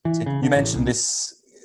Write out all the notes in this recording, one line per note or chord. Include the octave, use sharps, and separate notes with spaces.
E3
C#3
D3
A1
C2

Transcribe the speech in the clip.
Particularly, you mentioned this